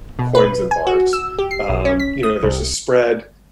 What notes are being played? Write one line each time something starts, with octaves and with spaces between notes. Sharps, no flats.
B2
B4
G#5
F#4
E6
G4
C7
B1
C#4
B6
D#6
C2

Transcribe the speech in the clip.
coins and bars. Um, you know, there's a spread,